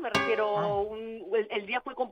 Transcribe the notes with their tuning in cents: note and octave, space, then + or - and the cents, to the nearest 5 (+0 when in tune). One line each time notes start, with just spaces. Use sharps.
G4 +40 C#5 +0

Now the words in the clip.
Me refiero, Ah. un- el, el día fue,